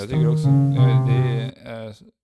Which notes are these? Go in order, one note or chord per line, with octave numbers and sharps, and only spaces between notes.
D#3
C#3
C3
C3